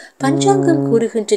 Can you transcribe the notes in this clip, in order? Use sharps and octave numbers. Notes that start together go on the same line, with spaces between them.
C#3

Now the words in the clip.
பஞ்சாங்கம் கூறுகின்ற